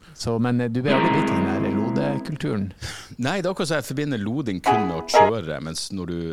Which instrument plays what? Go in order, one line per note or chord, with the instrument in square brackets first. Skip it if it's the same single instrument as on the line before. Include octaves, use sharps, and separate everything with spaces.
[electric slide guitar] G#3 C4 E4 A#4
[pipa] B3 E4 G#4
G#4 A#4 D#5 E5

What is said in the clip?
Så, men du ble aldri bitt av den der lodekulturen? Nei, det er akkurat så jeg forbinder loding kun med å kjøre, mens når du,